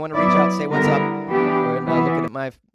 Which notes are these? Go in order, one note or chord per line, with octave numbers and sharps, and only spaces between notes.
F#3 B3 E4 D5
D3 G3 B3 E4 A#4
E3 B3 D4 G4
E3 B3 E4